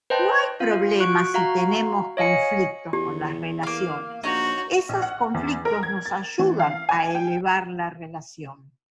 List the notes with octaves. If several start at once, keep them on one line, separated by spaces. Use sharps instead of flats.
B4 C5 D#5 G5 A5
F4 F5
F#4 C#6 F#6 D7
F#4 F5 A#5
C#5 D#5 F5 G#5 C#7
E2 G4
A#3 F5
A#1 D#4 F#4 C#5
A#1
F#5
E2
A#4
G#6
A6
E3
F5
G#5
G5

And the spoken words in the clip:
No hay problema si tenemos conflictos con las relaciones. Esos conflictos nos ayudan a elevar la relación.